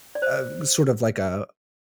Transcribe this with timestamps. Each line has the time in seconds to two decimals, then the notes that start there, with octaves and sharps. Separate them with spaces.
0.15 D5
0.22 C5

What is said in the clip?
uh, sort of like a